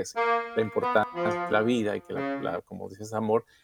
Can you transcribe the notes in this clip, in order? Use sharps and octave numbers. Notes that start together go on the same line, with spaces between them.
A#3
B3
F3
C#3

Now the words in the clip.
es la importancia de la vida y que, la, la, como dices, amor,